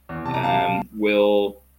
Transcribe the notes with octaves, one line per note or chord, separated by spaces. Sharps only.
E2
C3 A5
A#5
G3 F5 A5
C3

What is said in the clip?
Um, will